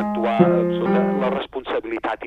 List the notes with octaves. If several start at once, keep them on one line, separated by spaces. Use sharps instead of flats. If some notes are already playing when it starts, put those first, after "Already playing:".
Already playing: G#3
F3
G3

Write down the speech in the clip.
a actuar eh, sota la responsabilitat